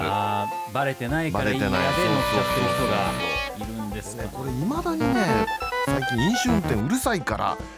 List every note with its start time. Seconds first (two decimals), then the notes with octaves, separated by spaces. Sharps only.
0.09 A5
1.74 B1 B4 D5
3.20 C#4
5.00 A#2
5.15 F#4
5.28 A3
5.47 A5
5.60 E6
5.72 B4
5.87 C#3
6.02 G5
6.18 A#5
6.34 F#5
6.49 E2
6.64 D#2